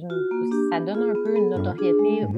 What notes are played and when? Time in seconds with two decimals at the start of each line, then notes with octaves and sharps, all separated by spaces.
0.10 F4 F#4
0.31 A#3
0.51 D4 G4
0.72 B3
0.95 F4 G#4
1.15 B3
1.26 G#4
1.36 B3 A4
1.57 F4
1.78 D4 G#4
1.99 G#3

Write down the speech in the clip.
ça donne un peu une notoriété mm-hmm.